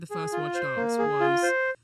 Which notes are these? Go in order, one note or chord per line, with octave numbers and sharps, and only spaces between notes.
G#4
F4
C5
A#3
G#4
F4
C5